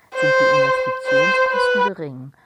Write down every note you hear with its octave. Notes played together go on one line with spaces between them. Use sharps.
C5
C5
B4